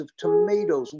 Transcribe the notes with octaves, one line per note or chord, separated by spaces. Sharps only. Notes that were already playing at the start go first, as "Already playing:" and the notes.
G#4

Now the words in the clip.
of tomatoes,